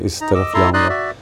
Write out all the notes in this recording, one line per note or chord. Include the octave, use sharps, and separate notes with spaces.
D#4 A#5
D#5 D6 E6
E4 A4 A#5 C6
D#4 D5 D#5 C6 D#6 F#6
F#4 D5 E5